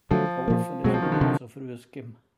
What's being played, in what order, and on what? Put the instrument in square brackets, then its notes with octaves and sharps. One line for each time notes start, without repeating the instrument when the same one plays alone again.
[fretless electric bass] D3 F#3 A3 [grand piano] F3
[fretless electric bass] A#2 F3 A#3
[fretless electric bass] B2 G#3 C4 [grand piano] F#3
[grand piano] F3
D#3
D3
[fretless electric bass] C3 [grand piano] D#3